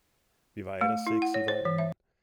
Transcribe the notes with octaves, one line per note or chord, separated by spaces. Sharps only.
A3
E4
F#5
C#5
C5
E3
E5